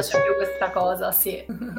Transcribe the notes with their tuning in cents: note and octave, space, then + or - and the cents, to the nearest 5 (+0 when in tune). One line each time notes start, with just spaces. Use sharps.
C#5 +5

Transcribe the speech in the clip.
piace più questa cosa, sì.